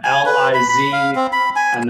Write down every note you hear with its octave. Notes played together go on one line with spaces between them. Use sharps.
G#5
B4
B5
B5
F5
C4
B5
G#5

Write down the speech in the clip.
L I Z, and